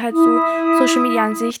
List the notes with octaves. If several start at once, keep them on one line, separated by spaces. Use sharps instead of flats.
E4 D#6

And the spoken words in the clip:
halt so Social Media an sich.